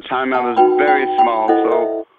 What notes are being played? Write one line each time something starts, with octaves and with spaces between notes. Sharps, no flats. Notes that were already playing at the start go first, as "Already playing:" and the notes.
F#5 A5
D#4 F#4 B4 G5 B5
G5 B5
G5 B5
E4 A4 C5 D#5 F#5
E5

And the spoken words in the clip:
time I was very small. So